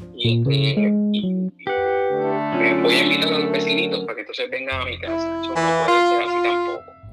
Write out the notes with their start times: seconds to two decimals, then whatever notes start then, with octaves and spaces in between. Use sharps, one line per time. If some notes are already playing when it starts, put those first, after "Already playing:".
0.25 A#2
0.46 C#3
0.77 G#3
1.23 F#3
1.67 G4 B4 F#5
2.11 D3 A3
2.52 F#3 C#4 F4
3.23 A#4
5.07 E4
5.55 E3
5.87 F4
6.25 F4